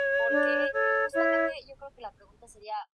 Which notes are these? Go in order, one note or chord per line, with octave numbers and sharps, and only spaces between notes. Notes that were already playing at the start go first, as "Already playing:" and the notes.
Already playing: C#5
D4
A4 C#5
E4 C#5